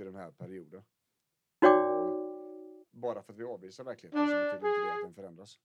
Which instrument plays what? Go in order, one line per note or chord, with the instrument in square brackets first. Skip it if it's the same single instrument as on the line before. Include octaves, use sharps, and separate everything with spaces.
[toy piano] D#4 F#4 C#5 D5 G5 D6
[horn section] D4
G#4